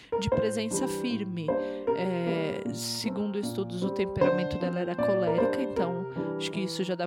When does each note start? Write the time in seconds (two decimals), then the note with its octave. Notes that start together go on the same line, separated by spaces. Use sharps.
0.12 A#4
0.32 A2 C5
0.71 E3 G3 D4
1.10 A2
1.48 G3 A#3 D4 C5
1.87 C3 A#4
2.26 G3 A#3
2.65 A#2
3.04 A3 C4
3.43 A#2
3.82 G3 C4
4.21 D3 C5
4.60 F3 C4
4.98 A#2 D5
5.27 A#4
5.38 G3 A#3 D4 C5
5.76 C3 A#4
6.16 E3 G3 D4
6.54 E3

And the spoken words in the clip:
de presença firme. É, segundo estudos, o temperamento dela era colérica, então acho que isso já dá